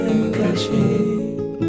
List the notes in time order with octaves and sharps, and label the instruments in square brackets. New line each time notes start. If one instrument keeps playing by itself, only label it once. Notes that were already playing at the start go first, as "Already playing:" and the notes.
Already playing: [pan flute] A#4
[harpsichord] D#3
G#2
[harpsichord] A#2 [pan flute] G#4
[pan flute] F4
[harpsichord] G#2 [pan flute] G#4
[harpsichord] C#3
A#2